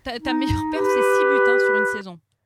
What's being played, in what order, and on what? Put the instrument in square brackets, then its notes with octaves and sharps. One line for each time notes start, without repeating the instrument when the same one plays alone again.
[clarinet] D#4
[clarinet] G4 [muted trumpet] B4